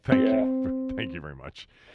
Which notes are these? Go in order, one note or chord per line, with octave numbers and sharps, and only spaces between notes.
C4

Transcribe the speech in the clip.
Thank yeah. you. Thank you very much.